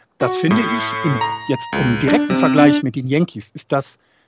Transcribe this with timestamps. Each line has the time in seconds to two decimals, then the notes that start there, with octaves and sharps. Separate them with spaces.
0.21 F#4
0.51 A2
1.21 A#5
1.72 C#2
2.08 D4
2.30 C3
2.58 D4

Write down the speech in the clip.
Das finde ich im jetzt im direkten Vergleich mit den Yankees ist das